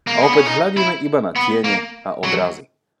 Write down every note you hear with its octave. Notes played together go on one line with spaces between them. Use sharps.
A#3
B3
C#4
D#4
E4
B3
A#3
F#3